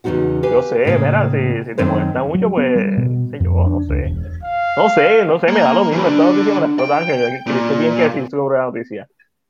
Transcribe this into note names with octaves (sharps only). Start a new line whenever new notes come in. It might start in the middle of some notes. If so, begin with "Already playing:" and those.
E2 C#3 E3 D#4 F#4 F#5
G4 B4 F5 G#5
A2 C#3 A#3
F#2 D#3 C4 C5
F#3
B3
G3
B2
F2
D4
C#2
E1
F5
A#3
E3 G3
D3 D4
G5
A#2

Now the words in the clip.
Yo sé, mira, si, si te molesta mucho, pues, sé yo, no sé. No sé, no sé, me da lo mismo. Esta noticia me la explota Ángel. Cris, ¿qué tienen que decir sobre la noticia?